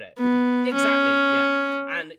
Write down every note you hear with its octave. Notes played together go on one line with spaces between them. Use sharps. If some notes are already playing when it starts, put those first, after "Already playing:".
B3
C#4